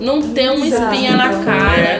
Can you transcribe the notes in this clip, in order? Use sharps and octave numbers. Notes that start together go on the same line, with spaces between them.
E3 F#3 G3 A3 C#4 D#4
E4
D3 G3 C4 A4 D#5
D#3 F3 G#3 A3 C4 C#5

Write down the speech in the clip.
Não tem uma espinha na cara, É.